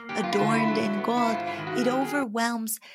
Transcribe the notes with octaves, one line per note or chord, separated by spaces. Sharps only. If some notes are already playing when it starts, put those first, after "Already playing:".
Already playing: A#3
G2 G4
F4
E4
D3 F4
E4
F#3
B3
E4
G#2 F4
E4
D#3
F#4
G#4
F#3 G4
G#4